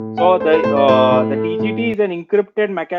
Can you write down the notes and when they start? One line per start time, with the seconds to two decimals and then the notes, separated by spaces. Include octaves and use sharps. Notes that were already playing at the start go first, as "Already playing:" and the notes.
Already playing: A2
0.17 A3 F#5
0.40 A3 C5
0.53 B4
0.64 A2 C5
0.76 D5
0.88 A2 C5
1.11 A2
1.34 A3
1.59 A2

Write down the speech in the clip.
So the uh, the TGT is an encrypted